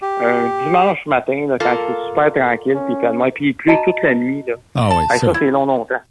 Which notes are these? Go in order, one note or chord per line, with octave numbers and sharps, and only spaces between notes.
G4
A#3 F4 A4
C#4
F#4 D#5 A5 A#5
A5
E4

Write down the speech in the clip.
un dimanche matin, là, quand c'est super tranquille, puis moins, puis il pleut toute la nuit. Là. Ah oui, Hey, ça. ça, c'est long, longtemps.